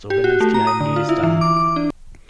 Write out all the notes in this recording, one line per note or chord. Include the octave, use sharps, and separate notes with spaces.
G4
F#4
A3
A#5
D#6
D3
F4
E4
E3
D6
D6
D4